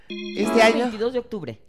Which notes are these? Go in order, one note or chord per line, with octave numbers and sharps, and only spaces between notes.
G#3 F4
A#3 C#4 E4 G#4